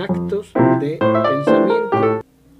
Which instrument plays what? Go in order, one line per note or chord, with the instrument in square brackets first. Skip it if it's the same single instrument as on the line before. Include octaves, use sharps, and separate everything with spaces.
[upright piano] F2
C3 F3 C4 E4
[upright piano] A2 [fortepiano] C5
[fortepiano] E5
D5
[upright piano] E3 A3 D4 G4 [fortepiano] C5
[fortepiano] A#4
[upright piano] A2 [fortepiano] G4
[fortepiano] A4